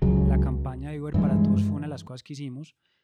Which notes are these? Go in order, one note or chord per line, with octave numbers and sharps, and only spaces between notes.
C#2 C#3 F#3
G2 E3 G#3